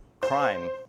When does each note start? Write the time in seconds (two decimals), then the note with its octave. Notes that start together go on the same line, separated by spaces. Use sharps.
0.23 C5